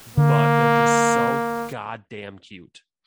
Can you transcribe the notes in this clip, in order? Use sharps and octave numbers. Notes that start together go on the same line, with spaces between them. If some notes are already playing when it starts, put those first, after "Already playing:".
D3 A#3